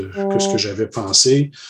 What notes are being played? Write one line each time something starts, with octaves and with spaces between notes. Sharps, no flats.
G3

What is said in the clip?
que ce que j'avais pensé.